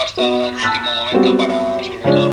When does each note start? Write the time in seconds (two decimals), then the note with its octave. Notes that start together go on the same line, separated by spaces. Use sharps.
0.17 B3 F#4
0.62 A5 E6 F#6 A6 B6
1.12 F#3 G3 B3 C4 F#4 G4
2.04 C#3 F3 G#3 C#4 D4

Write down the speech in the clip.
hasta el último momento para, sobre todo